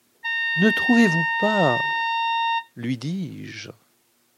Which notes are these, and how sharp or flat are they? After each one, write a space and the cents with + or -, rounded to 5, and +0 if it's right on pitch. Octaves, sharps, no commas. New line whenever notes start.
A#5 -25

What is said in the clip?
Ne trouvez-vous pas, lui dis-je,